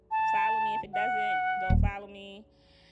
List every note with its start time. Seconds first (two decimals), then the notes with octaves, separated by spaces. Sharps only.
0.11 A5
0.93 F#5
1.70 D#1